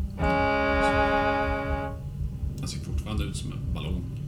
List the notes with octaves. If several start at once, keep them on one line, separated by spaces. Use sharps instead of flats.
G#3 C#4